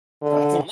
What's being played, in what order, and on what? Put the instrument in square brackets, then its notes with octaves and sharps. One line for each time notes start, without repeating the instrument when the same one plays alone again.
[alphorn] D3